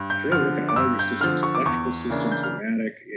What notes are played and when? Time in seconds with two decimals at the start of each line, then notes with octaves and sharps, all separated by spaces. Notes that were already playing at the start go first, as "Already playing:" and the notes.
Already playing: G2
0.10 G6
0.31 D3 F3 F6
0.69 D6
0.76 G2 E6
0.99 G6
1.21 D3 F3 F6
1.43 C#6
1.55 D6
1.65 E2 C#6
2.10 C#3 E3 A#3 D4
2.32 G6
2.43 F6